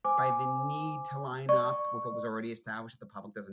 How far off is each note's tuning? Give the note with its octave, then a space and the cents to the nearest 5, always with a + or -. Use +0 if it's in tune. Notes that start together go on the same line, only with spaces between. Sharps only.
C5 -15 G#5 +0 D6 +0
D5 +20 C#6 +0